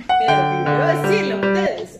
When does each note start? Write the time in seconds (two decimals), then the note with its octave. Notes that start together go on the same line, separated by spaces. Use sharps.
0.09 F#5
0.28 D3 G5
0.66 D3
1.04 G3
1.43 G3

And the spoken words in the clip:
Miren, lo que yo No. quiero decirle a ustedes.